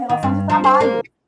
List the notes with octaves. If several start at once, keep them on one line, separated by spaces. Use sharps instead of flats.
D#3
G2
F3
C5
A#3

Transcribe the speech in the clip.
relação de trabalho.